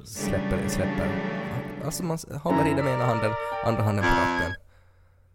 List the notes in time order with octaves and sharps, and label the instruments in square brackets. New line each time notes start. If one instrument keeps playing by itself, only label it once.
[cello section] C#3 E3 F#3 G3 A3 D4
[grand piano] F#2 E3 C#4 [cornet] E4 [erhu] A#5
[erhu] A#4 [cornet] D5 [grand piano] E6 B6
[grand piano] G5
[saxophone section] F2 [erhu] G#6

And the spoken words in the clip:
Släpper, släpper. Alltså man håller i det med ena handen, andra handen på ratten